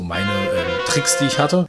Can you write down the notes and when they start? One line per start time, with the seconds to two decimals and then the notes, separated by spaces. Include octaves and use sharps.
0.15 F4 C5
0.57 E4 B4
0.64 F#4
0.68 F4
0.79 F#4
0.89 F4
1.00 C5
1.33 D#4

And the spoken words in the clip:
meine ähm, Tricks, die ich hatte.